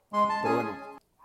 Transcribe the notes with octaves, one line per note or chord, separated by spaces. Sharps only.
G#3 C6
A5
C#4 G#4 G#5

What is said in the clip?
pero bueno,